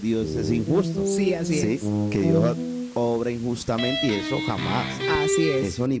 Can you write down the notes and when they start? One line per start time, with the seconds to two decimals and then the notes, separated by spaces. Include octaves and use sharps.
0.21 D#2
0.65 E3
0.95 G3
1.39 F3
1.82 G#2
2.22 E3
2.56 B3
3.79 E5
4.10 D#4
4.57 C2
5.00 G4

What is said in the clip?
Dios es injusto. Sí, así ¿sí? es. Que Dios obra injustamente y eso jamás. Así es. Eso ni